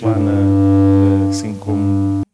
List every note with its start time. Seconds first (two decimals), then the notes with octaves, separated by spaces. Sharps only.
0.04 A2
0.14 G2
1.63 G2